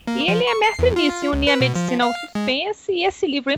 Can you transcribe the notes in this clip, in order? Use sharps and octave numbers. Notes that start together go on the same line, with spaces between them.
A#3
F3
C#6
C7
E2
F4
C#2
B4
B2
F3
F5
G#3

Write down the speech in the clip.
E ele é mestre nisso, em unir a medicina ao suspense, e esse livro em